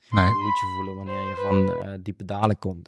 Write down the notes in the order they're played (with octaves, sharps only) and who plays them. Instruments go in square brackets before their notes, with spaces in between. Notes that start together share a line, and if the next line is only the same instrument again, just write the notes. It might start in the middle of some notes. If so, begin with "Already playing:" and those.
[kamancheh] C6
B5
C5
B4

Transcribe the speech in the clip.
Nee. Dat moet je voelen wanneer je van eh, diepe dalen komt.